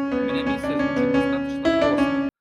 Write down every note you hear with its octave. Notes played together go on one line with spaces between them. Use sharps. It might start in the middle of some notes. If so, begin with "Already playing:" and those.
Already playing: C#4
B3
C#4
C#4
D4
C#4
B3
C#4
E4
D4
C#4